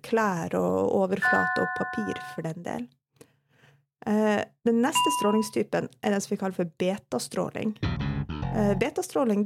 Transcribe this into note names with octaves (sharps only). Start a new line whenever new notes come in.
F#5 C6 F#6 A6
B5 F7
B1 E2 G2 B2
G1 C#2 G2 C#3
D2
F1